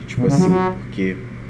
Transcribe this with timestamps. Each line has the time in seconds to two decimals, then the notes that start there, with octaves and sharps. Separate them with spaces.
0.18 B2
0.28 C#3
0.38 F#3
0.48 F#3